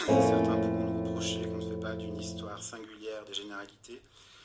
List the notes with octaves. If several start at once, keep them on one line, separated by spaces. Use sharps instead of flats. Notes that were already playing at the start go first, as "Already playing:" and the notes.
F2 A2 A3 A#3 C4 C#4